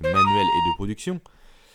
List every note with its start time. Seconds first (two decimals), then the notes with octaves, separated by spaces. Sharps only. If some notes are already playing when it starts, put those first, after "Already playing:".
0.03 C5
0.15 D#6
0.26 A#5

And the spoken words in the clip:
manuelles et de production.